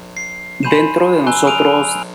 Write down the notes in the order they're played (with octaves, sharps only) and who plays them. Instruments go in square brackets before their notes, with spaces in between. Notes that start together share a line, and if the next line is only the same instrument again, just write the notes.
[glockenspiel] C7
G#5 B5 C6 G6 D#7 E7
G#5 A#5 E6 F#6 G7
G#5 D#6 F6 D7 D#7 F7